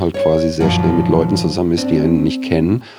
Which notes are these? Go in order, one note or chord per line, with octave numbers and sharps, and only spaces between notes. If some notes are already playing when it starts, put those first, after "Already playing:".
C#5
F#2 A#2 D#3 F3 F#4
C4 D4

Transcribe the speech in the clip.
halt quasi sehr schnell mit Leuten zusammen ist, die einen nicht kennen